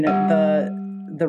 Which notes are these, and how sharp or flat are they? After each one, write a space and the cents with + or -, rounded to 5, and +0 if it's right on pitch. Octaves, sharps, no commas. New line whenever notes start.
G3 +0 G4 +0 F#5 +0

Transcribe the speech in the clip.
know the the